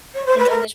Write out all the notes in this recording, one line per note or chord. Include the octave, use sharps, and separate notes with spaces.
C#5
C5
B4
A#4